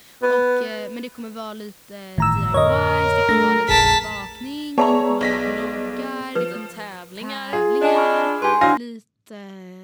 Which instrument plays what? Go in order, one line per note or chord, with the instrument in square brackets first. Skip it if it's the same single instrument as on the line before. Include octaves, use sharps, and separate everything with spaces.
[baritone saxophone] B3
[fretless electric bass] G1 D#3 E3 [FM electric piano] A2 A#5 E6
[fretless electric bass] F2 A2 D3 [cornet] A#4 [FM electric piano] C#5 D#5
[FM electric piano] A3 A#6 [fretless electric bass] D4
[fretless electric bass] F1 A#1 [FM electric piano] G#4 [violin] A5 B6
[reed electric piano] B3 G#4 D5 [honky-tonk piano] C#5 E5 A#5 [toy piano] A5
[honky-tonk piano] B1 A#6 B6
[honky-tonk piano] F3 [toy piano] B4
[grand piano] F4 G#4
[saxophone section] D4 [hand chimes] D#5 G#5
[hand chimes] B5 C#6 F6
[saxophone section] G#2 G4 B4 [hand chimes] G#5 C6
[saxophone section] E3 F#3 [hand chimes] D4 [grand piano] F5 G#5 A#6